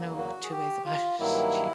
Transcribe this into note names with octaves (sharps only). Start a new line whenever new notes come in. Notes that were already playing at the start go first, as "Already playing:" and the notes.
Already playing: E2 C#3 F#3 A#3
F#4
G#4
G4
F4
G2 D#3 F#3 A#3 E4